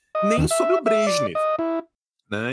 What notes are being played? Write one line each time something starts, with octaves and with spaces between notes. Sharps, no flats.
D#5
D#2
E5
E5
D5
D#5
E4